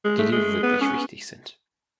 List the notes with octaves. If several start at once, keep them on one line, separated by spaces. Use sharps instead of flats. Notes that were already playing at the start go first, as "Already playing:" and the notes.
G#3
A3
G#3
B3
C#4